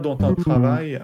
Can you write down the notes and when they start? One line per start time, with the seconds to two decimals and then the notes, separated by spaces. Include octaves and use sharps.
0.20 G2
0.29 F#3
0.37 F3
0.46 D#3
0.55 B2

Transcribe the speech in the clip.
dont un travail